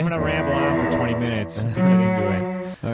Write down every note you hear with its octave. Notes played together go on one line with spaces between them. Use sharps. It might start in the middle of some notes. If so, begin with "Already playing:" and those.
E2
F#3